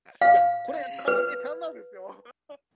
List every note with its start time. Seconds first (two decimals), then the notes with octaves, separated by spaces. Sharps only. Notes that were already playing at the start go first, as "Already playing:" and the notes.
0.22 F5
1.08 B4